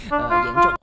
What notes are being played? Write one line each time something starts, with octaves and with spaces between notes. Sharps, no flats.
D4
F4
F4